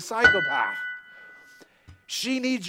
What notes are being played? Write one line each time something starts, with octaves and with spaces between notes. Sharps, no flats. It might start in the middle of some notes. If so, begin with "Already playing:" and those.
F#6 B6